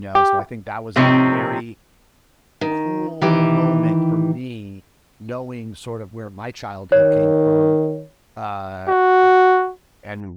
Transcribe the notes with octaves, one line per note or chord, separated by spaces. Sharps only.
G4
A2 C3 F3 C4 C#4 D#4
D#3
D#3 E3 G4
D#3 C#5
F#4